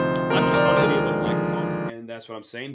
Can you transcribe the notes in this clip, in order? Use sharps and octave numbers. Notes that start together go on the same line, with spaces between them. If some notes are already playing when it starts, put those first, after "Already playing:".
Already playing: D2 C3 F3 C4 D#4 C5
D2 C3 F3 C4 D#4 A#4
C5
A#4 D5
C5
D#2 D3 F3 G#3 A#4
D3 F3 G#3